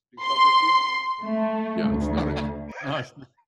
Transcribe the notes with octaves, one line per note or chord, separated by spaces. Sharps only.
C6
A3
D2